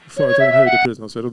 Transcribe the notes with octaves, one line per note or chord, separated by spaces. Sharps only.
C#5
C#5
E5
E5
F#5